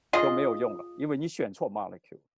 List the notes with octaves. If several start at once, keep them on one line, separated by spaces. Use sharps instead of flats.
F4 G#4 D#5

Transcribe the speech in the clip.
都没有用了，因为你选错 molecule。